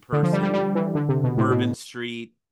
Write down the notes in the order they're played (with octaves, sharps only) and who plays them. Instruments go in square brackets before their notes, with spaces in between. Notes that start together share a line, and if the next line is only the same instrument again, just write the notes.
[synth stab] D3
F3
G3
G3
G3
E3
D3
C3
B2
A2
B2